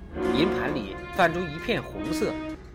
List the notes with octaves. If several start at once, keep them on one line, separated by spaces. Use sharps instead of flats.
F3 F#3 A#3 D4 E4 F4
F4
D#4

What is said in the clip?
银盘里泛出一片红色，